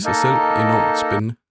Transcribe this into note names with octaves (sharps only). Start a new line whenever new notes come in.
A#3 D#4 A4 D#5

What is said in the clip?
sig selv enormt spændende.